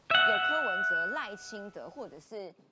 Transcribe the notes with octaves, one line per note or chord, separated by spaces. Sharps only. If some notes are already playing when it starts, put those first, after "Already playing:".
E5 F#5